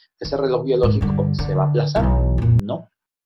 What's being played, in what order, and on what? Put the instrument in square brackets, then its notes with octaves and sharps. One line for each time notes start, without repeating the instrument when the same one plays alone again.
[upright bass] D#3
G#2
G2 D3
D3
B1 E3
F2 A#2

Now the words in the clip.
¿Ese reloj biológico se va a aplazar? No.